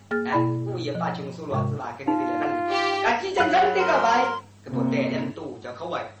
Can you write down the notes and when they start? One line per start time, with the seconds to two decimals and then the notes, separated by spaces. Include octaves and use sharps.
0.11 A#3 G#4 F6 A6
0.32 B2 E4 D5 B5
0.95 F3
1.51 G#2 C3 G#3 C#6
2.07 D#4 F4
2.70 G4
3.37 F#3 B5 F#6
3.79 A#4 C6
4.69 C3 A#3